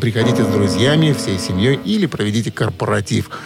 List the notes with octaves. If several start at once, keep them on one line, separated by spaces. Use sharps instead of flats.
A2 C3 G#3 A#3 C4 C#4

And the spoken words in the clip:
Приходите с друзьями, всей семьей или проведите корпоратив.